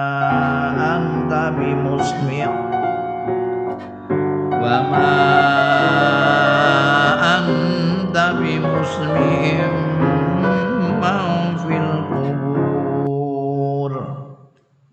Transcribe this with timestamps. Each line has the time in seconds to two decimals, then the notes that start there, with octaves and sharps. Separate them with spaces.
0.21 F#5
0.29 E2 G5
0.72 C#3 F#3
1.14 E2
1.57 C#3 F#3
1.99 A#1 F#5
2.40 A#2 F#3 F5
2.72 F#5
2.82 A#1 F5
3.25 A#2 F#3
3.67 G1
4.10 G2 D3 F#3
4.51 G1 F#5
4.73 G5
4.93 G2 D3 F#3 F#5
5.15 F5
5.31 F#5
5.36 G#1 F5
5.57 E5
5.72 E5
5.78 G#2 E3 G#3 D#5
5.99 D5
6.21 G#1 E5
6.33 D#5
6.44 D5
6.56 D#5
6.63 G#2 E3 G#3
6.97 D#5
7.05 E2 D5
7.47 B2 G3 C5
7.89 E2
8.31 B2
8.37 G3
8.64 C#5
8.73 F#1 C5
9.09 D5
9.16 F2 C#3 F3 C#5
9.58 F#1 C5
10.00 F2 C#3 F3
10.43 G#1 B4
10.84 G2 D3
11.27 G#1
11.70 G2 D3
12.11 A#1
12.54 G#2 F3 G#3